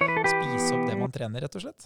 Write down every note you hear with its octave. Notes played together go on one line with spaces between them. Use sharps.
E3 C#5
B4
A4
G4 B4
B3
G3